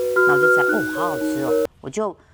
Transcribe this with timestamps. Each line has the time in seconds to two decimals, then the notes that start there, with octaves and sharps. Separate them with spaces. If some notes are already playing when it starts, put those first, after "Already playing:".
Already playing: F#4 B4
0.16 F#4 F6
0.42 B4 F6
0.68 D#4 F#6
0.95 A#4 C#5
1.21 D#4
1.48 A#4 C#5